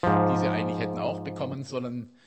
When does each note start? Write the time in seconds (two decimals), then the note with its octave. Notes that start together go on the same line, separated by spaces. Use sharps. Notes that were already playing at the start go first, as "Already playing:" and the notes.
0.03 G#2 F3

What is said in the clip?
die sie eigentlich hätten auch bekommen sollen.